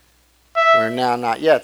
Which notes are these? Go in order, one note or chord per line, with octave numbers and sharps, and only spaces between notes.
E5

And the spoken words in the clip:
We're now not yet.